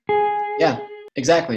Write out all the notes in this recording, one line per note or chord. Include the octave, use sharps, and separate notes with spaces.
G#4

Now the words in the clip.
Yeah exactly.